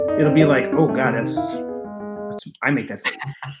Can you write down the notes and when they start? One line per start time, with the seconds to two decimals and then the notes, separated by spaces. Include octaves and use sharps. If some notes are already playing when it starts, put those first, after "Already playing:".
Already playing: A4 D5
0.08 D#4
0.24 C4
0.40 G3 D#5
0.56 G3
0.72 C#4
0.89 A3
1.04 C3
1.20 D#3
1.36 E4 F5
1.52 B3
1.68 G#4
1.84 G#3
2.00 G#3
2.16 G#3